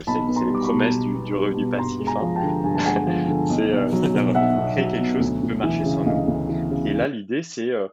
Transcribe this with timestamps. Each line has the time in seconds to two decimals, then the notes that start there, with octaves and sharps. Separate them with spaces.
0.07 B1 A5 B5
0.28 B3
0.36 A#5 C6
0.50 G3 D6
0.64 B5 C#6
0.72 B2
0.93 B1
1.14 B3
1.36 G3
1.57 B2
1.78 G2 A#5 C6
1.99 G#3
2.07 G#5 A#5
2.22 F3
2.36 G5 A5
2.43 D3
2.64 G2 G#5
2.75 A5
2.85 G#3 F#5 G#5
3.07 F3
3.28 D3
3.50 B1
3.72 B1
3.93 F#3
4.14 B2
4.35 B1 E5 F#5
4.57 B1
4.77 F#3
5.00 B2
5.20 D2
5.43 D2
5.63 E3
5.85 C#3
6.06 D2 D#5 F5
6.28 D2
6.49 E3
6.71 C#3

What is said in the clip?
c'est les promesses du, du revenu passif. Hein. c'est euh, c'est-à-dire créer quelque chose qui peut marcher sans nous. Et là, l'idée, c'est